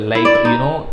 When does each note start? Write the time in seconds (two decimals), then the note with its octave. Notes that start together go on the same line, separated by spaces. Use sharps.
0.15 E4
0.25 D5
0.35 E4
0.45 D#4